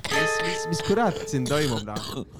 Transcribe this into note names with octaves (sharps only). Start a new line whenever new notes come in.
G#4 A4 D#5